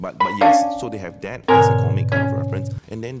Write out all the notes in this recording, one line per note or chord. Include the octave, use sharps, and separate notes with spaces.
B5
C#4 D4 F5
G#2 B2 D3 C4 A#4 C#5 G#5
C#4